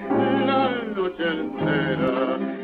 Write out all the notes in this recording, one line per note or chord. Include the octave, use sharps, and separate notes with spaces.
A#2 G#3 C#4 G4
F2 D#3 G#3